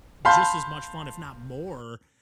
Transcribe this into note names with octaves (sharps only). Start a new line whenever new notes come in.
F5 A5 B5 C6 G6